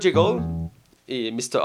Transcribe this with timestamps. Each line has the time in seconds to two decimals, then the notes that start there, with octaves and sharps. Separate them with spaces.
0.14 G#2
0.26 F3
0.38 E2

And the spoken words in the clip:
Jiggle et Mr.